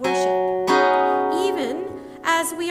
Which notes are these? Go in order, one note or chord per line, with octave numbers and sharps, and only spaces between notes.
F#3 G#5
B3 C#4 D#4 F#4 G#4